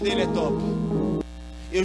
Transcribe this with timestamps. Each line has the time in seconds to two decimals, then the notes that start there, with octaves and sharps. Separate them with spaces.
0.01 G#3
0.09 A#3
0.19 E3 G#3
0.38 A#3
0.47 E3 G#3
0.91 G#3
0.95 D#3 F#3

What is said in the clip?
dele é top. Eu